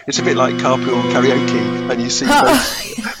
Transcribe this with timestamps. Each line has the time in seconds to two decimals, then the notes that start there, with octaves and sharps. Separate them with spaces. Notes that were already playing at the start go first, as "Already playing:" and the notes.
0.13 B2 F3 F#4
0.92 B4